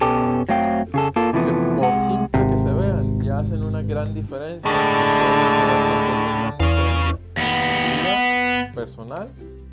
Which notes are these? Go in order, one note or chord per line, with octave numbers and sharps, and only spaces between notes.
B2 B3 C#4 G4 A4
F#3 A3 C4 F5 G5
C#3 G#4 A4
A#3 F4 A4
C3 E3 F3 A3 B3
C3 G#3 F#5
G#1 C3
A2 D3 G#3
E2 C#4 F5
D#2 B3
B3